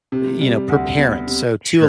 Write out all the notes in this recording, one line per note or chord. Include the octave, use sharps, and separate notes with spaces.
C3
G3
D2
B3
C3